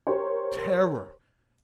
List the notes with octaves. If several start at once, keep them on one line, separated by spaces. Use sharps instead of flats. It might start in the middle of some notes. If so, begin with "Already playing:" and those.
G4 A#4 C5 C#5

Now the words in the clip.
Terror